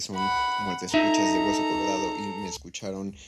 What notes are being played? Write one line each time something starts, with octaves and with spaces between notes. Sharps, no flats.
F#5 B5
D#4 A4 E5 A#5